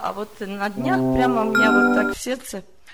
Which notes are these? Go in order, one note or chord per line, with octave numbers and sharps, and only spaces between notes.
C3
G2 B3 F6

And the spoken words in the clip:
А вот на днях прямо у меня вот так в сердце,